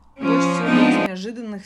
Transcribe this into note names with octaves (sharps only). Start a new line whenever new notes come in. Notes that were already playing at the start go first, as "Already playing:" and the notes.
F3 C#4
F3 G#3 B3 C4 D4 D#4